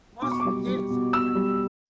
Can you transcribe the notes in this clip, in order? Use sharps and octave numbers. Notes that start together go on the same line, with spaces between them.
B2 D6
C#6
D6
G3
G3
B2
B2 E6
G3